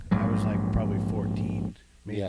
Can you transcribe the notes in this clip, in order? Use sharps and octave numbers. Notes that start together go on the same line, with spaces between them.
A#1 G#2 F#3